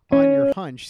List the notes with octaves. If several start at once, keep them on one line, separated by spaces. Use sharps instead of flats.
C#4